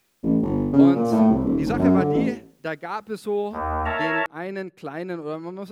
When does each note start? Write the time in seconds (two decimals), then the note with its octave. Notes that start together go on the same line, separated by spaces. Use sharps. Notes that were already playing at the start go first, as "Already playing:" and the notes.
0.23 A1
0.42 G1
0.73 C#3
0.95 A#2
1.12 A2
1.29 C2
1.44 D#1
1.66 G1
1.79 F#2
1.97 D3
2.13 A1
3.53 D#2
3.85 A#4 C#5 E5 A5 A#5